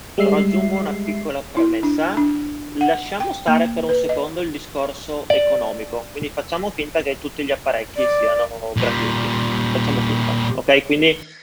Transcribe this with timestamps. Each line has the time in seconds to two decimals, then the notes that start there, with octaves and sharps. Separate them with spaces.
0.18 G3 G#3 E5 C7
1.57 E4
1.83 D4
2.17 D4
2.81 F#5
3.20 G5
3.48 A#3
3.89 B4
4.09 D#5
5.30 D5
7.96 D5
8.77 A#2 G3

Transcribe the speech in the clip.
però aggiungo una piccola premessa. Lasciamo stare per un secondo il discorso economico, quindi facciamo finta che tutti gli apparecchi siano gratuiti. Facciamo finta, ok? Quindi